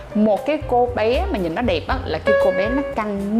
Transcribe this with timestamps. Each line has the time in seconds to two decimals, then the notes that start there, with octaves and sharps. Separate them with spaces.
2.27 C#5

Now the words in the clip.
một cái cô bé mà nhìn nó đẹp á là khi cô bé nó căng